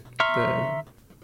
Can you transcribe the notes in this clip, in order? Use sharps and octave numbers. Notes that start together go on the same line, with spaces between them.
E5 A#5 C6 C#6 F6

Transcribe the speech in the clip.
对，